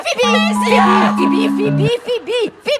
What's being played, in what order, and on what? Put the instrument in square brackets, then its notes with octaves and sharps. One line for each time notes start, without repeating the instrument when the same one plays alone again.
[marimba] G#3 D6
B5
G#3 B5
C#6
D6
C#4 B5
D3